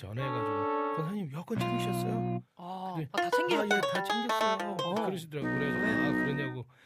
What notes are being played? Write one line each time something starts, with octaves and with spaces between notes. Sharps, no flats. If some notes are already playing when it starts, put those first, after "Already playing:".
C#4 D4 A4
B1 F4
F4
B4
A#4
F#5
C#5
G3
G#4
A3
A3
F3
C5
E3
B1 D#4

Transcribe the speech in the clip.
전화해가지고 권사님 여권 챙기셨어요? 아. 아, 다 챙기셨구나. 아, 예, 다 챙겼어요. 어. 그러시더라고요. 그래가지고 네. 아 그러냐고